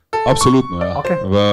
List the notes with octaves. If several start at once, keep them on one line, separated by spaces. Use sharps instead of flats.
A4
C#6
D5
C5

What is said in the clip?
Absolutno, ja. Okay. V,